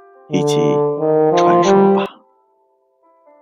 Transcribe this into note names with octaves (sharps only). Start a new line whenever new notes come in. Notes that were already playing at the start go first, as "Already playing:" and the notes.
D3
D#3
F3
G3